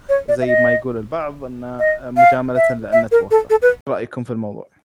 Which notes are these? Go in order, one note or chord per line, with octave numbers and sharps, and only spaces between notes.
C#5
D5
E5
D#5
D#5
F5
E5
E5
A#4
A4
A4
B4